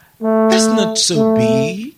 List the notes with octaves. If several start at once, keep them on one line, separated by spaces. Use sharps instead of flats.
A3
A3